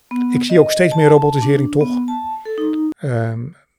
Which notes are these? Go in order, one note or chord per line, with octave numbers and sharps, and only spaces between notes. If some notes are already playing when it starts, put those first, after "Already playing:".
B3
D#5
A5
D4
B3
A5
A4
D#4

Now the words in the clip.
Ik zie ook steeds meer robotisering toch. Um,